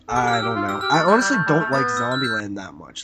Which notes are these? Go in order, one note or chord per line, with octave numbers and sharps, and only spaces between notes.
A4
G4 D6
A4
G4 F6
E6
G4
F4
G4 E6
G4 F6
A3 A6
G3 G6
G3 G6
A3
G3
A3
B3 A6
E6
F6
G6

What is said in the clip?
I don't know. I honestly don't like Zombieland that much.